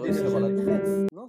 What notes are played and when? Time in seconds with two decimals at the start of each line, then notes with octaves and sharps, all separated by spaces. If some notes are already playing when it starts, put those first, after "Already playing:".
0.08 G3
0.67 G3